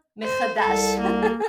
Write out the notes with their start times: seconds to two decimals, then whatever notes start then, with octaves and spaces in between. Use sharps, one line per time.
0.24 C5
0.59 C2 A4
1.00 A#3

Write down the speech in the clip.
מחדש.